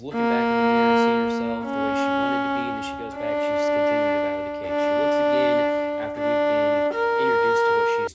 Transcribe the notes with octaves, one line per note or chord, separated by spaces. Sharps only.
A#3
C#4
D4
D4
D4
A#4